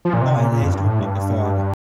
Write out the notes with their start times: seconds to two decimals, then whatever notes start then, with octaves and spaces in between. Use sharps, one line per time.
0.05 F3
0.13 A#2
0.21 C3
0.37 A#2
0.52 A#2
0.63 F2
0.68 G2
0.84 A2
0.99 G2